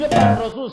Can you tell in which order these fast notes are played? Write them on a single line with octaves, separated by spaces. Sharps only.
C#3 E2 G#2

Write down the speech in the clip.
depan Rasul